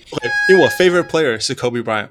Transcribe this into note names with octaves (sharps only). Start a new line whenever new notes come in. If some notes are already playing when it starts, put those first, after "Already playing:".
G#5